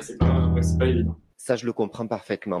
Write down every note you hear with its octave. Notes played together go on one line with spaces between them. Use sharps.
E2 G2 B2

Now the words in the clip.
C'est pas, ouais, c'est pas évident. Ça, je le comprends parfaitement.